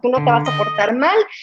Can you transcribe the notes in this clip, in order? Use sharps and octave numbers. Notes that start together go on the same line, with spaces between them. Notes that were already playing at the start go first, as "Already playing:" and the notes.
D3
D#5